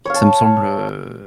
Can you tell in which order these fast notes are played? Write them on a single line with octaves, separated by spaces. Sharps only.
C#5 F5 A5